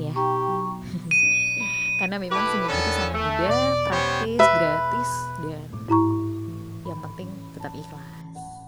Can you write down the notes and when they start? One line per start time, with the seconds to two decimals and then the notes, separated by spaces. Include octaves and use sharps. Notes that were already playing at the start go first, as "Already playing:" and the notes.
0.16 D#4 G4 G5 A#5 C#6
1.11 D#7
2.30 A3 E4 G4 B4
2.68 D#3 B3 C#4 D4 A4
3.14 A3
3.49 D5
3.91 G3 B3 C#4 G4 C5 C#5
4.39 B4 E5
5.88 G#2 E4 A#5 C#6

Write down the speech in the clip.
ya. Karena memang senyum itu sangat mudah, praktis, gratis, dan yang penting tetap ikhlas.